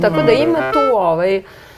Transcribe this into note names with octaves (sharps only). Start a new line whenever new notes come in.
D#4
A#2
C3
A4